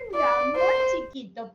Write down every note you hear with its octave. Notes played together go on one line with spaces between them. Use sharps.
D5
C5